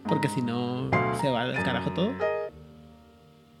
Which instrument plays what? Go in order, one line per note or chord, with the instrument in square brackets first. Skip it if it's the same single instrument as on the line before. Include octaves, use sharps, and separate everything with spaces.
[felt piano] G#2 A#5
D2 B2 F#3 F5 C6 C7
A#5
F#2 A6 D#7
G#4 A#4 D#5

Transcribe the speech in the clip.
Porque si no, se va del carajo todo.